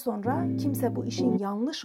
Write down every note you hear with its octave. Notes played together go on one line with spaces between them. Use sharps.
A2 G3 C4
F#3 B3 F#4 A4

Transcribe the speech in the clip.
sonra kimsə bu işin yanlış